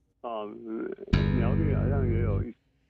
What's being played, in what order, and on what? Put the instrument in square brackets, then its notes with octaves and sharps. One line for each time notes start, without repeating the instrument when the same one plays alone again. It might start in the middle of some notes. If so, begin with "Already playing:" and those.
[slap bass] G1 E2